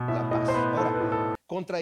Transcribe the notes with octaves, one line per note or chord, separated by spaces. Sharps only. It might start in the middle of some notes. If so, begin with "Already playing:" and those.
Already playing: B2
A2 E5
A2 D#5
C5
B3 B4
D#4 A4
B4
A2
A4